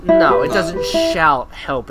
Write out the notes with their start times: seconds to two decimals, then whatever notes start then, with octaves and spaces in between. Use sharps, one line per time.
0.09 E4
0.29 G4 B4
0.51 E4
0.73 G4 B4
0.94 E4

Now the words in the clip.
No, it No. doesn't shout help.